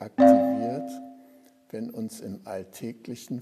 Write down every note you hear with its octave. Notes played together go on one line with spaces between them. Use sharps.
C4 D5 F5